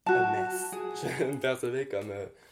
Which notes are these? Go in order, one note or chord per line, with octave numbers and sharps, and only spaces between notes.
F#4 A5
G#4